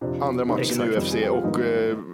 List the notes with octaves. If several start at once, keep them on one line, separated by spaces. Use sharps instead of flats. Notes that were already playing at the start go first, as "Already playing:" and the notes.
F2 C3 F3 D4
C3 D#3 B3 D#4
F2 D#3 G3 C4
G#4
G4
F4
G#2 D#3 G3 B3 D#4